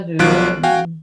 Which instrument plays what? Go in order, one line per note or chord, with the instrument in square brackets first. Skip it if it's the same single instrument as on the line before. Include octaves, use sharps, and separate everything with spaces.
[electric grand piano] B1 F3 F#3 F4 F#6 D7
F#4 F5 G5 G#5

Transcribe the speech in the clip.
de, euh,